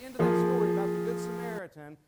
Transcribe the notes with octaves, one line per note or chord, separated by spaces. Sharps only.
F3 A#3 F4 G#4